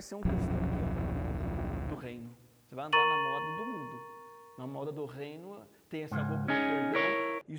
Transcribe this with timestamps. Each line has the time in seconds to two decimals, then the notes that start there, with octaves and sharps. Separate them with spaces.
0.25 D#1 B1 F#2 F3
2.93 A#4 A#5 C#6 A6 D#7 F#7
6.11 C#2 G#2
6.48 C#4 D#4 G#4
6.94 E4 A#4 C#5